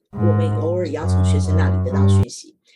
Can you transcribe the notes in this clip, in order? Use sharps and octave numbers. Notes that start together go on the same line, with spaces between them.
G#2
F#2
F#2
G2